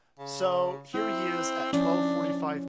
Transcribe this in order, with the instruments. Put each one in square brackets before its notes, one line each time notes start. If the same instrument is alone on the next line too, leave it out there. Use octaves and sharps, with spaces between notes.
[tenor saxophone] C#3
[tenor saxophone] C4 [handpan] E4
[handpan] F3 C#4 [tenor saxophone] D4